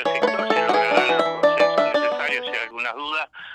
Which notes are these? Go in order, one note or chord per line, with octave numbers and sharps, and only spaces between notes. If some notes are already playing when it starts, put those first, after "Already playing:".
E3 C#5
A3 B4
C#5
A3
A4
E3
F#4
E3 G#4
D4
F#4
E3
E5
E3
D4 D5
E3 D5
D4 E5
D4 D5
B3
B3
D4